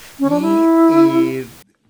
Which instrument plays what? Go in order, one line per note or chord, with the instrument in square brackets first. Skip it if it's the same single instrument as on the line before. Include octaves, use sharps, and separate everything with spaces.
[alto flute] C#4
D4
E4